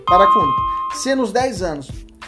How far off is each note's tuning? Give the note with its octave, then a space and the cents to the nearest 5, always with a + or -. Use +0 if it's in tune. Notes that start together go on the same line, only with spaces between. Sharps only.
C6 +20 D#6 +10